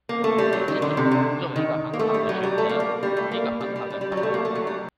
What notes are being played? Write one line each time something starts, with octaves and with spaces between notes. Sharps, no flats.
A#3
A3
G3
F#3
D#3
D3
C3
D3
D#3
A#3
A3
G3
F#3
G3
A3
A#3
A#3
G3
A3
A#3
G3
G3
G3
G3
F#3
G3
A3
A#3
A3
F#3
G3